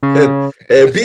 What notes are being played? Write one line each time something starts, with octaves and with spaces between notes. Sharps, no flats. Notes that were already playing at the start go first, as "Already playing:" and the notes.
C#3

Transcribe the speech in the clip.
כן. אה,